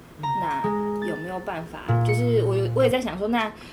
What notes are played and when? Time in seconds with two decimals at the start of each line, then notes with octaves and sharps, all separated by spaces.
0.23 A#5
0.64 G#3
1.02 A6
1.88 A#2
2.09 C#7